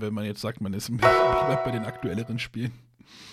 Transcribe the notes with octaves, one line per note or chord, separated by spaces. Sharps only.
F#4 A#4 B4 E5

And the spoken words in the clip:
wenn man jetzt sagt, man ist man bleibt bei den aktuelleren Spielen.